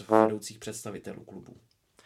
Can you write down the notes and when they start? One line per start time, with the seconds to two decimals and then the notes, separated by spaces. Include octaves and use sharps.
0.11 A2